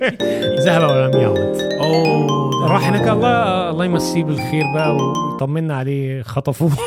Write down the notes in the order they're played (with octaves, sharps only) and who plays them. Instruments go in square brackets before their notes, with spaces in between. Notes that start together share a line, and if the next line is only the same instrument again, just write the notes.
[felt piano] A#2 G3 D4 F4 G#4 [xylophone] D5
[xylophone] C5
C5
D5
D5
C5
[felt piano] D#3 G3 C4 F4 G#4 [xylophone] C5
[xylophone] D5
D5
D#5
D#5
F5
[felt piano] D#3 G3 A#3 [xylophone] G#5
[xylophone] C6
C6
A#5
G#5
[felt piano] F2 D3 F3 A#3 [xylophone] D5
[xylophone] C5
[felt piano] F3 C4 D#4 G4
[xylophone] G5
G#5
A#5
[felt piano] F3 A#3 D4 F4 [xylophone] G#5
[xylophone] C6
C6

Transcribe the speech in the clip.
ذهب ولم يعد. أوه ده راح هناك الله. الله يمسيه بالخير بقى ويطمنا عليه خطفوه